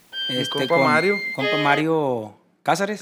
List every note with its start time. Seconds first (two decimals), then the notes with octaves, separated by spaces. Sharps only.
0.14 G6
0.72 C7
1.40 G#4 D#5